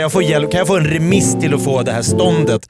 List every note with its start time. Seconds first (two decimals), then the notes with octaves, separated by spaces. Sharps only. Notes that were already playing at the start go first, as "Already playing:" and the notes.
0.13 A3 D#4 A4 C5
1.10 A#2 F#3 C4
2.07 A2 F3 A3